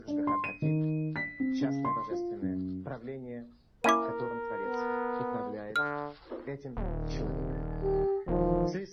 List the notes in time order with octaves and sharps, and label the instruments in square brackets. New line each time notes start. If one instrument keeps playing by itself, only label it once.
[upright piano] D4
C6
D#7
D#3
B6
C4
C#3
C6
F4
F#2
[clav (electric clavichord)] A#3 C#4 E4 [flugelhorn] A#4 [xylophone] D6 D#7
[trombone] B3
[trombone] D3 [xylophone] F6
[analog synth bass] D#1
[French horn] C3
G4
[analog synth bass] E1 [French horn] D#3 [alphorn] F3